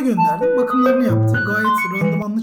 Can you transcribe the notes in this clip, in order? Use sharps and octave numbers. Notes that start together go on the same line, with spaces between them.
A5
B4
D#6
C5
A2
F#6
C6
C#7
E3